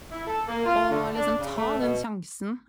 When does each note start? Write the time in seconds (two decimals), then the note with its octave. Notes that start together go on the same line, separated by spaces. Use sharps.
0.11 E4
0.27 A4
0.48 A#3
0.66 F4
0.90 D3
1.15 D4
1.40 C#3
1.56 A3
1.79 B2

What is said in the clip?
Og liksom ta den sjansen.